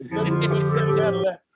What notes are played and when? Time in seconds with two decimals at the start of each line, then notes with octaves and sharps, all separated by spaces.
0.08 F2 D3 F3 E4
0.28 F4
0.47 G4
0.68 A4
0.88 A2 F3 G4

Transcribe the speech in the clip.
Let, let, let Trent handle that.